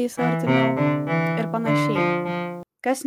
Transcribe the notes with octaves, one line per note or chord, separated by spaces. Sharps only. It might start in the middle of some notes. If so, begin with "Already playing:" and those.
E3
C3
D3
E3
D3
F3
F3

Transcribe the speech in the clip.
jais artimiau ir panašiai. Kas